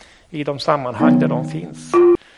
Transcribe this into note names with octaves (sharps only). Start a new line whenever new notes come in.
D#3 F#3 B3 D#4
F4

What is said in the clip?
i de sammanhang där de finns,